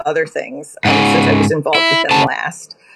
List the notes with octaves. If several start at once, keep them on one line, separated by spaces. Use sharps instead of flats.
G#2 C#3
E4
C#3 A5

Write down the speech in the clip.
other things um, since I was involved with them last.